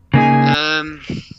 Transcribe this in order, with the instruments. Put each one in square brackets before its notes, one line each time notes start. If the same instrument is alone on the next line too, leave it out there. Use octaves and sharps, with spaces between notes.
[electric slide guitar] C#3 A#3 D#4 G#4 [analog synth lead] G#5